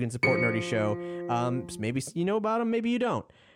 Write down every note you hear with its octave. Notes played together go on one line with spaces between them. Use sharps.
F3 C#7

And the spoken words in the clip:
can support Nerdy Show. Um, so maybe you know about them, maybe you don't.